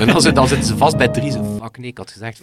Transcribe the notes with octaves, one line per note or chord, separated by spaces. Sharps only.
D#2 C#3 F3 A#3
G#2 D#3 A#3
C#2 C#3 G#3 D#5
G#2 G#3